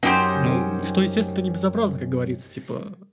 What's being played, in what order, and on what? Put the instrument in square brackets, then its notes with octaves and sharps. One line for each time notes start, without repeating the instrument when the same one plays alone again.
[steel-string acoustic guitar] F#2 C#4 [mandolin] D#4 G4 C5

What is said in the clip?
Ну, ну что, естественно, не безобразно, как говорится, типа,